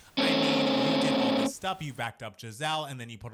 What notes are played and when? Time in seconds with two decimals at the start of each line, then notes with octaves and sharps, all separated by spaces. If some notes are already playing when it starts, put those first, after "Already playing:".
0.18 A3 C4 C#4